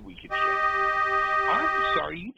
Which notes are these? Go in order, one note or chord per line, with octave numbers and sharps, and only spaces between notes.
G4 D#5